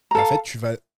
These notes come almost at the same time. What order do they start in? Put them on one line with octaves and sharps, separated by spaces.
A#5 A4 F5